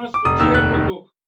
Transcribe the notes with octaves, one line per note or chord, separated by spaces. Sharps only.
D6
F1 D#6
D#2 D#3 E6
F1 F#6
D#3